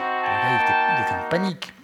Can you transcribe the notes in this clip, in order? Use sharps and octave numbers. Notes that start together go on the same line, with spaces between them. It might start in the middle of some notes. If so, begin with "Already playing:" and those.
Already playing: C4 D#4 F#4
G5 A5
A#3 D#4 F#4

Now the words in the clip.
Le gars, il était, en panique.